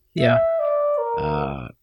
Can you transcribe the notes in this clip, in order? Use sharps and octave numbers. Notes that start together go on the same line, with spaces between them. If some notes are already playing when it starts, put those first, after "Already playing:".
E5
D5
A#4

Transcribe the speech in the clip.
Yeah. Uh,